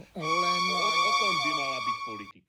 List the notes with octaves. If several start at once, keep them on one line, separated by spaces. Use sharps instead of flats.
C#6 D6